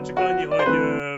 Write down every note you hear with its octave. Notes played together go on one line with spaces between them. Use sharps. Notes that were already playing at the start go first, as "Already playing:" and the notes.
Already playing: D3 F#3 B3
F#4
D5
C5
E3 A3 C4 B4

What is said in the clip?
Csak annyi, hogy